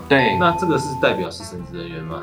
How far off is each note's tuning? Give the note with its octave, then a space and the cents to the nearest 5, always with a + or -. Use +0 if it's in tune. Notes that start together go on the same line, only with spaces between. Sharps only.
A5 +0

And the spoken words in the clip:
对，那这个是代表是神职人员吗？